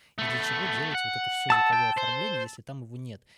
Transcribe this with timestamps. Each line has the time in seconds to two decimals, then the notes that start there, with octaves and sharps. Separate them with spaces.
0.19 A3 B3
0.94 F#5
1.50 A5 E6
1.73 G5
1.98 C5